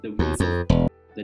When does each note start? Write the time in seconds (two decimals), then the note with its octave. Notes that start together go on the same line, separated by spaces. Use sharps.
0.19 D#2
0.40 F2
0.69 E1